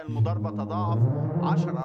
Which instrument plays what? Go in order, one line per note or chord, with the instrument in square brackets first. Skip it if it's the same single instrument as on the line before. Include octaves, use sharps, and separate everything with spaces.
[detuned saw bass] A#2
G#2
A#2
C3
D3
D#3
F3
D#3
F3